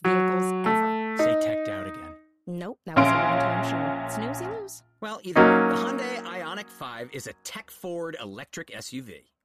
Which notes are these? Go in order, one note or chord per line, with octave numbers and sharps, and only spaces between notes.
F#3
A3
D#4
A#1 C#4 F5 C6 D7
F#3 A#3 C#4 D#4